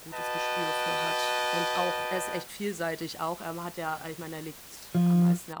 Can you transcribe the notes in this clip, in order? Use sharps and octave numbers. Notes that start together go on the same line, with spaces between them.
F#4 B4 D#5 G5 A5
F3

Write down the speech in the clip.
gutes Gespür für hat und auch er ist echt vielseitig auch. Er hat ja, ich meine, er legt am meisten ja